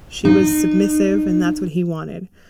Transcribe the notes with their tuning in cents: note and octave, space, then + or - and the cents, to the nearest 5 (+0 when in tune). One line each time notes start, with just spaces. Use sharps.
D#4 -30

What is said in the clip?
She was submissive, and that's what he wanted.